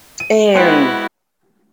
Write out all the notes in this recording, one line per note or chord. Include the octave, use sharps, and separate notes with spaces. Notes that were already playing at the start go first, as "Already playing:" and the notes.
D#7
G#3 B3 E4 F#4 C5 G5 F#6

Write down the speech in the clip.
em,